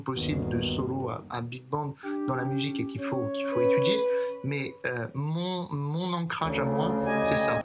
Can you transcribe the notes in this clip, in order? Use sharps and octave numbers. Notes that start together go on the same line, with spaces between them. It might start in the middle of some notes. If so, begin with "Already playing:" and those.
G1 D#2 B2
D4 G4
C#4
C#4 C#5
B4
D2 C#3
G4 D#5 G#5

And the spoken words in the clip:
possible de solo à, à, big band dans la musique et qu'il faut qu'il faut étudier. Mais euh, mon mon ancrage à moi, c'est ça.